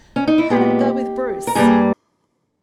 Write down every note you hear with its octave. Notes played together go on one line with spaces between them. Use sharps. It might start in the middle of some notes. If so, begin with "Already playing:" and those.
C#4
D#4
E4
A#2 G#3 B3 G4
A#4
G2 G3 A#3 G#4